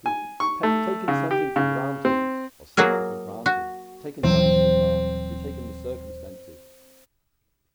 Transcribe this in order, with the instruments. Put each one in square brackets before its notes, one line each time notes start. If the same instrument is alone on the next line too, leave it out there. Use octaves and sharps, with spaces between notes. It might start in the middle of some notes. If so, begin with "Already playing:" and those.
[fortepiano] G#5
C#6
A3
C#3
G4
C#3
C4
[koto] F#3 A#3 F#4 G#4 A#4
F#4
[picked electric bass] D#1 E3 F#3 [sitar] C4